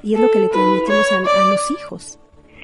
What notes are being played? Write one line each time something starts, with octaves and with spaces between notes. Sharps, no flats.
A4
B4
C#5
D5